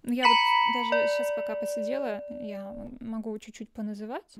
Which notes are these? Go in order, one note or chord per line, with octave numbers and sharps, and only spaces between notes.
A#5 B5 B6 C#7 F#7
D5